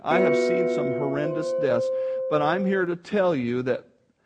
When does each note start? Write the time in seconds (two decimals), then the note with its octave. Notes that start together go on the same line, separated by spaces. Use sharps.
0.10 B3 F4 F#4 B4 E5 C#7
1.24 C5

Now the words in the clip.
I have seen some horrendous deaths, but I'm here to tell you that